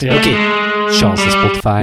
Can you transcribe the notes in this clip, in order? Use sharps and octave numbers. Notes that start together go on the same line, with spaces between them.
A3
G#3
G3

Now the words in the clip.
30 Oké, chance Spotify.